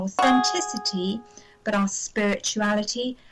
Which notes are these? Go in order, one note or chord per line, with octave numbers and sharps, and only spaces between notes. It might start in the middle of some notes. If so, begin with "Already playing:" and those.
F#4 G#4